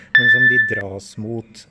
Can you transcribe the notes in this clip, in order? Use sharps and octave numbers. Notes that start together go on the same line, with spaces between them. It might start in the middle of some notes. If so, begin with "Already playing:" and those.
A6